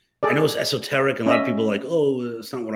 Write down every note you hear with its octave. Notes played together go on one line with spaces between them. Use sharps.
G#4 A4 D5
C#4 D#5 E5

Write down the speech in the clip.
I know it's esoteric, and a lot of people are like, "Oh, it's not what